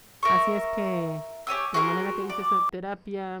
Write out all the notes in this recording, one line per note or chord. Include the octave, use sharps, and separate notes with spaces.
A#4 E5 C#6
G4 C#5 G#5 E6
F#4 G#4 A#4 C5
D5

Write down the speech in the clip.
Así es que la manera que dices terapia,